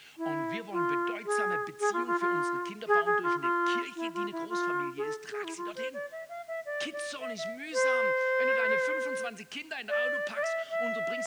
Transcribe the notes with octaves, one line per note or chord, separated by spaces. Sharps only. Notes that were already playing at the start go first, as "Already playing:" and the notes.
E4
F4
G#4
G#4
F4
F4
F4
G#4
G#4
F4
F4
E4
F4
E4
F4
G#4
A4
G#4
E4
F4
C5
D5
E5
F5
E5
D5
D5
E5
E5
C5
D5
D5
E5
E5